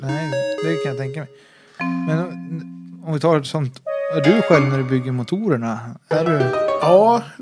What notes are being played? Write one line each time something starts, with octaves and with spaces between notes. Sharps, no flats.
D#4
C#5
G#4
F3 C4
C#5 D#5
G#4 F5 F#5
D4 D6 C7 C#7
E3
E5
G4
D#5
C#5
D5